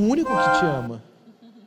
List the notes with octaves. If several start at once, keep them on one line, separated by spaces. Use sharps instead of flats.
D#4 C5 F5 G5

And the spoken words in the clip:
o único que te ama.